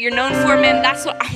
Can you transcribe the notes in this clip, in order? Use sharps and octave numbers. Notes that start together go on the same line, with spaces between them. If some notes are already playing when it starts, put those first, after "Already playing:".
C5
C3 G3 D4 C5
D5
F5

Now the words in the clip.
you're known for, man, that's what I